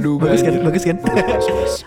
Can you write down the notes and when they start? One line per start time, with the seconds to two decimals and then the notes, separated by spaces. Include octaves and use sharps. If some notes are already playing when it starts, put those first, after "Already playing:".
0.24 C#4 F4
1.04 F#4 A#4
1.30 A4 C5
1.56 A#4 C#5